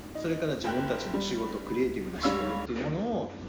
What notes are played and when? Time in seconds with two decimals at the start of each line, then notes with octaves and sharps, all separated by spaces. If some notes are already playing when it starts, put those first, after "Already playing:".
0.15 D#4
0.64 F#1 G5 F#6
1.13 G3
2.23 G#2 G3 C#5 F5 E6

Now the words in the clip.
それから自分たちの仕事クリエイティブな仕事っていうものを